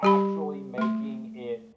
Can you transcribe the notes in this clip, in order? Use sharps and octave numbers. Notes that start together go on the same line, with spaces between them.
G3 G4 B5
A3 C6